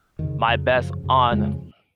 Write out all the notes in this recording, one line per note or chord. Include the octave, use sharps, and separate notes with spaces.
F2 D#3
C#3
F2 C#3
F#2 C#3 F3
F#2 C#3
F2 C#3 F3 G#3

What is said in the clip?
my best on